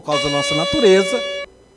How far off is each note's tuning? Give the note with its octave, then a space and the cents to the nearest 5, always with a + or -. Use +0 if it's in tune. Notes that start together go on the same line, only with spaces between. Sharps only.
C#5 +40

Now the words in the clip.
causa da nossa natureza,